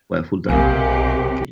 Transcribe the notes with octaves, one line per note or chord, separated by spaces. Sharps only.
B1 C3 G4 A#4 F5 G#5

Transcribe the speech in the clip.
ouais, full time. Ok.